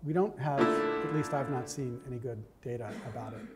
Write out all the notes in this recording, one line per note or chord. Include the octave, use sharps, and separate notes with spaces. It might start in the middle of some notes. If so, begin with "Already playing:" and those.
A#2 D3 A3 E4